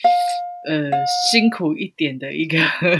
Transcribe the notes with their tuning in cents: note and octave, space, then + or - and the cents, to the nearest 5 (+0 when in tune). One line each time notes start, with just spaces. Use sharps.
F5 +20
F5 +45